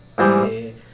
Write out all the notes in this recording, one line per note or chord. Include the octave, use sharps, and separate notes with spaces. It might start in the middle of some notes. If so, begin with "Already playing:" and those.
G#2 E3 G3